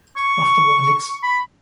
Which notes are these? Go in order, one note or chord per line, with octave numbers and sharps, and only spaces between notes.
C#6
B5